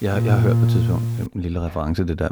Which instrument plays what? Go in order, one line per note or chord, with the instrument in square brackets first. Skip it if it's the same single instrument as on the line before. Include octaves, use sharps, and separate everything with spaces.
[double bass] A#2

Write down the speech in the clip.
jeg, jeg har hørt på et tidspunkt en lille reference det der.